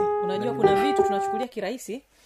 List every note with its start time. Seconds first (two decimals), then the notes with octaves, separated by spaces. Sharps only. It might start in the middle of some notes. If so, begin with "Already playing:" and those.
Already playing: G#4
0.64 G4
0.99 G4